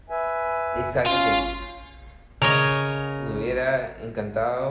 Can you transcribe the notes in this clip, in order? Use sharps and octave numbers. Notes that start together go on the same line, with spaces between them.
B4 E5 G#5
C#4 F4
C#3 A#4 C#5 D#5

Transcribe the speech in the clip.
es algo que me hubiera encantado